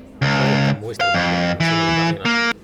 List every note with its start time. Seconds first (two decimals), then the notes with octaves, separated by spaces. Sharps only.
0.22 C#2
1.01 F5
1.14 F2
1.60 E3
2.25 A#3